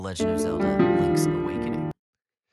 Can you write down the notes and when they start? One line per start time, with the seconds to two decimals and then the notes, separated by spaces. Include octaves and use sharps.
0.19 A3 D4
0.35 A3 D4
0.49 F4
0.59 G3
0.65 D4
0.79 F3 D4
0.95 D#3
1.09 D#3
1.25 D4
1.41 D4
1.55 A#3
1.71 D#3